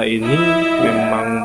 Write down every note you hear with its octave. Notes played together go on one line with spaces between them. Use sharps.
E4 D#5 E5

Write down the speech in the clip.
ini memang